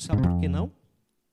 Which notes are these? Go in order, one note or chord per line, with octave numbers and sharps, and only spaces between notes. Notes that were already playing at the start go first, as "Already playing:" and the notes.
G#2
C3
F2